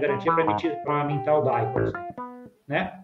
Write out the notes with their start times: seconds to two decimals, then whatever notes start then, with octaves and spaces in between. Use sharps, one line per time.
0.08 G3
0.27 E3
0.47 G#2
0.64 F4
0.88 D3
1.11 G4
1.53 G4
1.76 A1
1.95 F4
2.18 B3